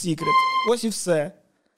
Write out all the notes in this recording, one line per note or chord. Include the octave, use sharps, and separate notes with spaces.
C6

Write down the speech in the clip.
Secret. Ось і все.